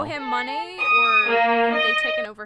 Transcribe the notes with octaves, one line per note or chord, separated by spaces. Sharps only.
A4
D#6
A#3
D#5